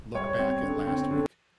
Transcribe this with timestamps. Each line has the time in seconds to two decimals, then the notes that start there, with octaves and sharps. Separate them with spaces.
0.14 G3 C#5
0.39 C4
0.63 D3
0.87 C4
1.11 D3